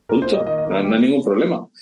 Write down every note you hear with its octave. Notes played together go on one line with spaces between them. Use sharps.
A#2 A#4
C5
A#3
D#5
D#3 D#5
D#5
A#3
A#4
G3 G4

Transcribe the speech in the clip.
Punto. No, hay ningún problema.